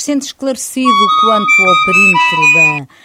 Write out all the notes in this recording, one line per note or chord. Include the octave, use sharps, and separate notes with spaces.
C#6
D#6
D7
D#6
E7
B5
D#7